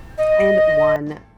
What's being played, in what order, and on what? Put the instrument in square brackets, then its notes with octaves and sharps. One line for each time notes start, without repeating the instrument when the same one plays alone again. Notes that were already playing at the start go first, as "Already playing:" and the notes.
[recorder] D#5